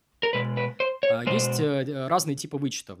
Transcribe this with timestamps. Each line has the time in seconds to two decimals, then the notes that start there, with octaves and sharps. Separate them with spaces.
0.23 A#4
0.33 B2 G#3 B4
0.57 B4
0.80 C5
1.03 C#5
1.27 B2 G#3 C5